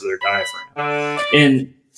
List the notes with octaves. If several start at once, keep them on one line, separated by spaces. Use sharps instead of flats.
B5
D3
D5